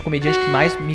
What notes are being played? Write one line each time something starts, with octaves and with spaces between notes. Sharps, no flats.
F#4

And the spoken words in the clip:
o comediante que mais me